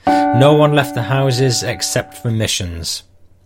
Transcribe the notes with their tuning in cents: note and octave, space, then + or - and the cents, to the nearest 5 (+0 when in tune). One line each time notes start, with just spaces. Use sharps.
D4 -25 F#5 +30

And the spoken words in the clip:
No one left the houses except for missions.